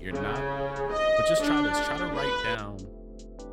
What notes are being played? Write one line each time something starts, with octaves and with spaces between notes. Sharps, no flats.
C#3
D#5
D4
B4